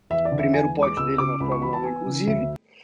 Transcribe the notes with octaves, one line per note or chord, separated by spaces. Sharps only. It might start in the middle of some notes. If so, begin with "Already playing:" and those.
E2 E5
D5
D3
E5
E2 G#5
G#3
D6
C#2 E6
C#3 D6
C#2 B5
C#6
E3 B5
A5
B3 G#5
C#3
D2 E5